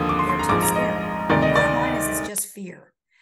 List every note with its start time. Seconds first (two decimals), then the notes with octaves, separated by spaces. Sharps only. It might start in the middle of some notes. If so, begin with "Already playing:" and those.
Already playing: D#2 D3 F3 D#6
0.09 D6
0.19 C6
0.29 C6
0.39 A#5
0.49 A#1 G#2 F3 D6
0.62 A#5
0.76 D#5
1.30 D2 C3 D#3 D5
1.42 D#5
1.55 D5